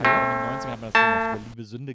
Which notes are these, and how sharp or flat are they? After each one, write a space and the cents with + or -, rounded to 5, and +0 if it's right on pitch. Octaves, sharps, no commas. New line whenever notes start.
A3 +0 C4 +35
A3 +45 A5 +0